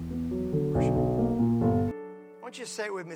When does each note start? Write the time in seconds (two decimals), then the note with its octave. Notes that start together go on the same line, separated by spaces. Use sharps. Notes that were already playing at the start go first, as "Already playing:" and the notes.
Already playing: E2
0.11 B3
0.31 F#3
0.53 D3
0.75 B1
0.96 B1
1.18 A#3
1.39 A#2
1.61 G1